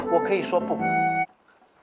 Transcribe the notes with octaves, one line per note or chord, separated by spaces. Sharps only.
G3 B3 A4
G3 B3
A3 C4
F#3 A3
E3 G3 F#5